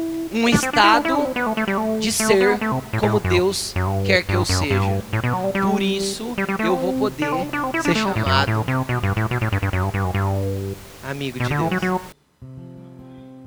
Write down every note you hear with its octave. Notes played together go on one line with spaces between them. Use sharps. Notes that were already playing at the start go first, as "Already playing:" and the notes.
Already playing: E4
D4
C4
D4
E4
D4
E4
D4
C4
B3
A3
A3
G3
A3
A3
B3
A3
C3
A2
A2
F#2
F#2
G2
G2
F#2
G2
A2
B2
F#3
G3
G3
G3
G3
A3
C4
D4
C4
D4
D4
C4
E4
D4
A3
G3
A2
F#2
G2
A2
C3
B2
G2
A2
B2
A2
G2
G2
F#2
G2
G2
F#2
G2
B2
D3
E3
F#3
F#3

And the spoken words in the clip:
um estado de ser como Deus quer que eu seja. Por isso, eu vou poder ser chamado amigo de Deus.